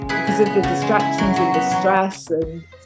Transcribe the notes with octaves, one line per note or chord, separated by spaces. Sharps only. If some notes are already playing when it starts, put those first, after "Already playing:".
Already playing: C#3 G#3
E4 G#4 B4
C#3
B3
C#3
G#3
E4
F#3
F#3
B3
F#3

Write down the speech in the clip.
because of the distractions and the stress and